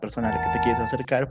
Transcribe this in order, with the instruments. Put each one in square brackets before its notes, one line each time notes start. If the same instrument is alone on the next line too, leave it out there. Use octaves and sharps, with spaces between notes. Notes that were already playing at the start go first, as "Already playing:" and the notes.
[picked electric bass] E2 G2 [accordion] A3 A#4 F#5 [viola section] A5